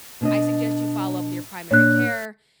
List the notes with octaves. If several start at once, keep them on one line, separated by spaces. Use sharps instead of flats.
B2 D4 D#5
A#2 D4 C#5 F#6